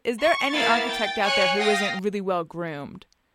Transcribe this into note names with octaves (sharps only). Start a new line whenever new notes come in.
C#6
A#3 B3 E4 F5 A6
G5 A6
C#5 G#5 C#6 F#6 C#7
F5 G5 D#6 A#6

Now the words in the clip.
Is there any architect out there who isn't really well groomed?